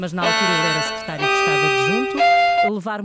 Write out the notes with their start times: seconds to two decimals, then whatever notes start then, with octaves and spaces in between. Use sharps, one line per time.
0.21 A3 F#6
1.19 G4 D#6
2.17 F5